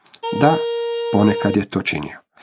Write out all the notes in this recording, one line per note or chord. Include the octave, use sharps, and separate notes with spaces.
A#4